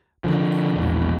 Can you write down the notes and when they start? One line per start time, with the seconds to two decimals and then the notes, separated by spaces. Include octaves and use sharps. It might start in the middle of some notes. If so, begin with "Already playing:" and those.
0.24 D3 F3
0.76 E1 A#1 E2